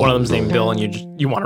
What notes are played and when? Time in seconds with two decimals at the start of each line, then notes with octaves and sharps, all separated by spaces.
0.04 C2
0.30 E2
0.50 F3